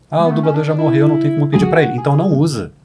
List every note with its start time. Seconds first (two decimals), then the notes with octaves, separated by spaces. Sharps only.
0.19 G#3
0.25 B3
0.31 A3
0.43 C#4
0.54 D4
0.67 D4
0.79 E4
1.53 G#4
1.62 F#4
1.98 G#4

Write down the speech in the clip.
Ah, o dublador já morreu, não tem como pedir para ele. Então não usa.